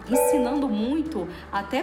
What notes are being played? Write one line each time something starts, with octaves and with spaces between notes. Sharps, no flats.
B4 C#5 D5 F5 G#5 A5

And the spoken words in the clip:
ensinando muito até